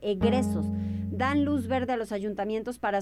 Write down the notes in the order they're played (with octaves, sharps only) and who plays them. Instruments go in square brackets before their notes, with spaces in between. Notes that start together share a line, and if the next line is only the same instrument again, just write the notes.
[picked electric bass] F#2 G#3